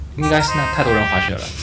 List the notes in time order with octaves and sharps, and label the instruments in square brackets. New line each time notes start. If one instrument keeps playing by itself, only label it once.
[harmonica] G4
G#4
A#4
[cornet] D#4 [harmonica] C5
[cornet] G4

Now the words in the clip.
应该现在太多人滑雪了，